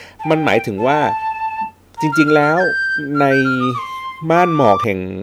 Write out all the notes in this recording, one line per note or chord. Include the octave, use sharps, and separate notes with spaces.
A5
G5
A5
A#5
F6
F6
F6
A6
G6
F6
G6
F6
D#6
D6
C6
D6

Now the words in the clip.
มันหมายถึงว่าจริงๆแล้วในม่านหมอกแห่ง